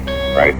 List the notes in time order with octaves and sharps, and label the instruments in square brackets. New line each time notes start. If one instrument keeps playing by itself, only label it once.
[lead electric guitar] C#5